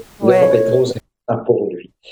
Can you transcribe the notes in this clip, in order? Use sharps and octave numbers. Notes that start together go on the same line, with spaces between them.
C#5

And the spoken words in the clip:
l'Europe est trop important pour lui.